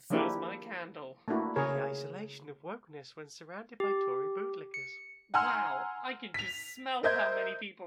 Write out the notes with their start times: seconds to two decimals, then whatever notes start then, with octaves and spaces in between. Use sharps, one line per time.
0.10 F3 G#3 A#3 D4 E4 G4
1.28 A3 A#3 D4 E4 F#4
1.56 C#3 G#4 A#4 C#5
3.80 G4
4.74 C#7
5.34 F#5 G#5 A#5 C6 E6 F6
6.34 B6 F7
7.03 A#4 C5 D#5 E5 G6 G#6